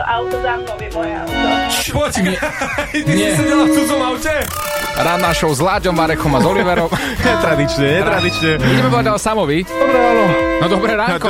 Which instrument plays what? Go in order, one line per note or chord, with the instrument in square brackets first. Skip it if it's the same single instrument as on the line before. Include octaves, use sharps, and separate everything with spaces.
[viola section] F#4
E3
A#3 C#4 F5 F#5 A#5
[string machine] D#4 C#5 B6
D5 A5 E6 F6 A6 C#7
[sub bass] G1 [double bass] D#4
[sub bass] C#2 [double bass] G2 E3 [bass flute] B4 [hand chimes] G#5 A#5
[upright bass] F#2 C3 [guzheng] E4 F4
[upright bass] G1 C2
[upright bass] G1 D3 [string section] D#6
[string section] C3
[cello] E4 C5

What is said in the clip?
auto za mnou je moje auto. Ty Nie. si sedela v cudzom aute? Rána show s Láďom Varechom a s Oliverom. Netradične, netradične. Ideme povedať o Samovi. Dobre, áno. No dobré ránko.